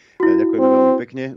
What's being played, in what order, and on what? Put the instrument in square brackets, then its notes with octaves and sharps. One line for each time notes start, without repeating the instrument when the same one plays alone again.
[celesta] E4 F#4
[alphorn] C4